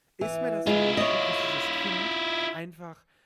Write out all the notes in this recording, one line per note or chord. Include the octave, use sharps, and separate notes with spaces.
E3
G#3 E4 F4
C#5 D#5